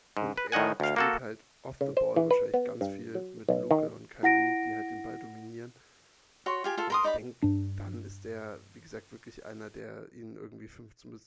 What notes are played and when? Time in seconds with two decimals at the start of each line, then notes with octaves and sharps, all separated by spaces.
0.17 G#2
0.37 B4
0.52 A2 D#3 D#5 F#5 G#5
0.80 D2 F5
0.96 A#3 F#4 A4
1.81 C#3
1.97 C5
2.16 E3
2.31 B4
2.54 B3
2.81 G2
3.15 F#3
3.49 B1
3.71 D#3
4.23 E4 F#5 A#6 D7
6.46 F#4 C#5 C6
6.64 F4 G4 G#5
6.77 F4 A4
6.90 A#4 C6 D#6
7.04 D#4 D5 B5
7.42 G2 D4